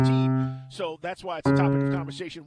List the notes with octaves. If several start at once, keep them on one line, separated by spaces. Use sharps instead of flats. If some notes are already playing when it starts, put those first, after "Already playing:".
Already playing: C3
C#3